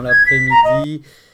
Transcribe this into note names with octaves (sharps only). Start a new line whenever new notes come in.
G#6
B6
A#5
D#5